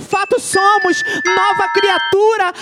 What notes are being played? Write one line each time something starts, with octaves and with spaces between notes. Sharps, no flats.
E7
A6
A6
A#5 E6 G#6 C7
G6 G7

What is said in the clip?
fato somos nova criatura.